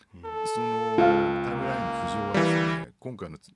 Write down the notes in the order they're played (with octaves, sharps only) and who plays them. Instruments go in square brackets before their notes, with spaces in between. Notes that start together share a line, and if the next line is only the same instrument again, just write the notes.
[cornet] A4
[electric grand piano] C#2 [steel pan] F4 F5
[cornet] A#3
[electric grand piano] E3 G3